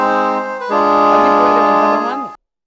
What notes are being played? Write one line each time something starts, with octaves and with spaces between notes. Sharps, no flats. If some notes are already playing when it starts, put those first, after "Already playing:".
Already playing: G#3 C4 D#4 C5
B4
G#3 D4 F4 G#4